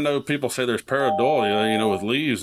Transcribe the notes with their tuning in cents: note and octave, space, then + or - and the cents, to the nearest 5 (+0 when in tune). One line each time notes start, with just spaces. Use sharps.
D#5 -20 G5 +0